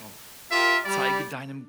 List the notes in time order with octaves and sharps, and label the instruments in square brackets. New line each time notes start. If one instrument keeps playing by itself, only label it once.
[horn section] F4 G4 A#4 [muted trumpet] E5
[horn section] G3 B5 [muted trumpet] D5